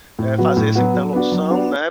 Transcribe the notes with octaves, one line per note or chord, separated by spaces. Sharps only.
A2
F#3 B3 F#4
A2
F#3 B3 F#4
F#3
B3 D4 F#4
F#3
B3 D4 F#4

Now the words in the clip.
é, fazer essa interlocução, né?